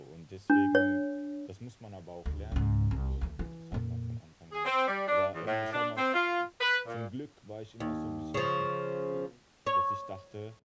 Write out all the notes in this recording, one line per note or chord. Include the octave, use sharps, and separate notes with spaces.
D4
C#5
D2
C#2 G#2
C2
D2 E3
E3
F2 A#2
G#4
C4
G3
D4
E2
A2
D4
C4
F4
B4
A#2
D#2
C#3 F3
C#5